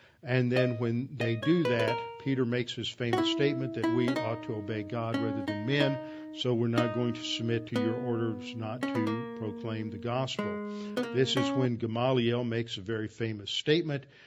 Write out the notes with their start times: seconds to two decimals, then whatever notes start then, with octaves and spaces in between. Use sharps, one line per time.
0.57 D#5
1.21 D#5
1.43 C#5
1.65 B4
1.79 B4
1.88 A#4
3.13 F#4
3.18 E4
3.84 E4
4.08 C#4
4.16 D#4
5.14 C#4
5.48 D#4
5.80 D#4
6.78 D#4
7.76 B3
8.83 C#4
8.95 B3
9.07 A#3
10.39 G#3
10.97 B3
11.03 A#3
11.37 C#4